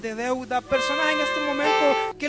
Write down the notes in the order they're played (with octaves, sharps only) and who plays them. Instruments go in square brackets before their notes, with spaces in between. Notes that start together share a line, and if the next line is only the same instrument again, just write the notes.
[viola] C5 D5
[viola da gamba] G4 A4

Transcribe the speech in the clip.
de deuda, personas en este momento que